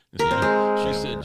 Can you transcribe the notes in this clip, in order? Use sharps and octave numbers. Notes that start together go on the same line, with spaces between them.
A#4
C4
G#3